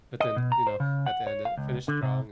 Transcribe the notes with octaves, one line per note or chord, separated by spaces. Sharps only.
D#5
B2
A#5
C5
C#3
F#5
C#5
F5
C#2
D3
C3